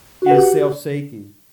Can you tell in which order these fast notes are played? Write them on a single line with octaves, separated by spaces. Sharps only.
F#4 F#5 B4 G4